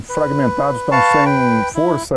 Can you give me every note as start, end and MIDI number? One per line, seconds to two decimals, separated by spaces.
0.09 0.89 71
0.91 1.25 71
0.91 1.25 77
0.91 1.25 81
0.91 1.25 85
1.25 1.69 71
1.25 1.69 79
1.75 2.03 64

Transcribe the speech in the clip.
fragmentados, estão sem força